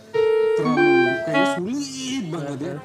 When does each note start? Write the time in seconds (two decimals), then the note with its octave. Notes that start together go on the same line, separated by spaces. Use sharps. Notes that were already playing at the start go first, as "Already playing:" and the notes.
0.14 A4 A#4
0.65 B3 C#6
0.76 F4 G5
1.06 E5
1.33 C#4